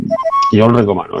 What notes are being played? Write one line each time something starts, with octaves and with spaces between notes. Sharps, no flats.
E5
C6
E5
C#6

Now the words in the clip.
jo el recomano.